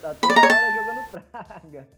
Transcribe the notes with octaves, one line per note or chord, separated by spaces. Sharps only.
B5
D5
A#5
C#5
A5